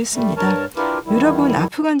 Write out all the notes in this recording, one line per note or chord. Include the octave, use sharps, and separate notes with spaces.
G3 A3
G2 A#4 C#5 A5
D4 E4 F4 G4 A#4 B4
E2 D#3 G3 E4